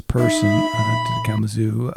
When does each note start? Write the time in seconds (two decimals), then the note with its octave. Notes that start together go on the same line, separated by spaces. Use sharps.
0.18 D#4 E5 B5
0.73 A#2